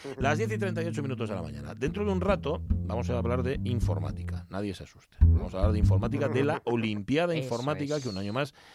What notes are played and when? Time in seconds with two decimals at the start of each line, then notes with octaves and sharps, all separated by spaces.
0.20 A2
1.87 F2
2.29 E2
2.70 F2
3.55 G2
3.82 G2
4.09 F2
5.21 E2
5.42 F2
5.63 F2
5.83 G2
6.04 A2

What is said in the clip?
Las 10 y 38 minutos de la mañana. Dentro de un rato vamos a hablar de informática. Nadie se asuste. Vamos a hablar de informática, de la Olimpiada Informática que un año más